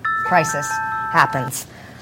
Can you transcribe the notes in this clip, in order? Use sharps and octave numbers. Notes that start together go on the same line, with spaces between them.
E6 A6
A5
G6
A5 G6
E6
A5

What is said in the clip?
crisis happens.